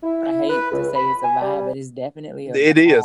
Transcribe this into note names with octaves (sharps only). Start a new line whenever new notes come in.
E4
B4
C#2
B5
G#5
G3